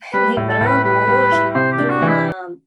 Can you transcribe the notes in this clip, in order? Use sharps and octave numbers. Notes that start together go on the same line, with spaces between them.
G3 B4
A2
A4
A2
B4
G3 B4
G3
E4
C3 C5
G4
D4
F#4
E3
E4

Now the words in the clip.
lembrando hoje de uma